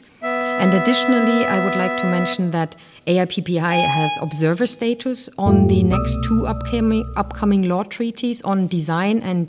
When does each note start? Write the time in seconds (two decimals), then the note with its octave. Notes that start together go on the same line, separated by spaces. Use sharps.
0.23 B3 E5
3.70 G#5
5.45 F2 G#2 A3 F4 G4
5.90 C2 B2 A3 D5 D#6 E6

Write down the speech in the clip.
Mm-hmm. And additionally, I would like to mention that AIPPI has observer status on the next two upcoming, upcoming law treaties on design and